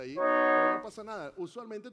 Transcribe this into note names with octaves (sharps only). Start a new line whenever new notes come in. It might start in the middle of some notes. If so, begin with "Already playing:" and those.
B3 D#4 F#4 C#5